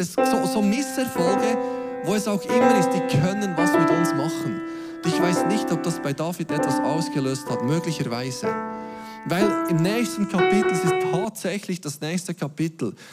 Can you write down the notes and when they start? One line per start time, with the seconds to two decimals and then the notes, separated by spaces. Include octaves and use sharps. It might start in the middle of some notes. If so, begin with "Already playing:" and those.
0.18 C4
1.15 B3
1.26 C4
1.37 B3
2.49 B3
2.61 C4
3.58 D4
3.74 E4
3.90 E4
5.04 F#4
5.12 D4
5.20 E4
5.36 C4
6.49 D4
6.59 C4
6.68 D4
7.46 B3
8.44 A3
9.41 E4
10.38 F#4
10.62 F#4
10.87 F#4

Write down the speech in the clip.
So, so Misserfolge, wo es auch immer ist, die können was mit uns machen. Und ich weiß nicht, ob das bei David etwas ausgelöst hat, möglicherweise. Weil im nächsten Kapitel, es ist tatsächlich das nächste Kapitel,